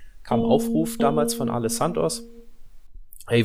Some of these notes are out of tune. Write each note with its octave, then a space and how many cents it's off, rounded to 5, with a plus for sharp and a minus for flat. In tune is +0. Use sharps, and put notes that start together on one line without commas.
A#3 -20
A#3 +0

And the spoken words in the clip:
kam Aufruf damals von Ale Santos, hey,